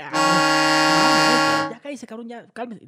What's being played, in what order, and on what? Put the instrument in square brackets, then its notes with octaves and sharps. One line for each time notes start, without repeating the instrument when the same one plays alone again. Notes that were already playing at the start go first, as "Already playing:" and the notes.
[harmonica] D#3 C#4